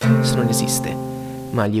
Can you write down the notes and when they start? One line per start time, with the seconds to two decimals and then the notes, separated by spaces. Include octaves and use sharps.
0.01 D#2 C3 A3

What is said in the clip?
se non esiste, ma gli